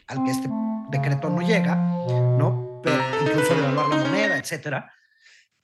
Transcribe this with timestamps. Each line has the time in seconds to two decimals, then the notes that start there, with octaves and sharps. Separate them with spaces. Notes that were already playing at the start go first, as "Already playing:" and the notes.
0.16 C4
0.47 A3
0.92 C#3
1.25 F3
2.03 B2
2.87 C3
3.00 A#5
3.13 A4
3.26 D#4
3.38 B4
3.50 C#3
3.62 C4
3.78 C6
3.92 D#4
4.05 C#4
4.24 A#6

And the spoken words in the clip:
al que este decreto no llega, ¿no? incluso devaluar la moneda, etcétera.